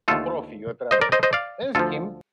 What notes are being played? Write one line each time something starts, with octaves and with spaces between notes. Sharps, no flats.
D#2 D3 A3 F4 A4
C5 D#5
A#4 D5
C5 D#5
C5 D#5
D5 F5
D2 D3 F3 F4 A4